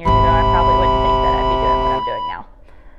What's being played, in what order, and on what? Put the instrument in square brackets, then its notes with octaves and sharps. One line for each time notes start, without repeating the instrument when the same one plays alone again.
[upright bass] D1 G#1 [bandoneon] C3 [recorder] B5